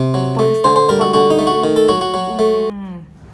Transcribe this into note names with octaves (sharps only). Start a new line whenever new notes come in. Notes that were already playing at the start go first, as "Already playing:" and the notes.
Already playing: C3
F#3
A3
D3 C5
C5
G3 A#4
F#4
D3 F#4
D#4
A3
F#4
D#3
A4
F#3 F#4
F#4
F#3
A3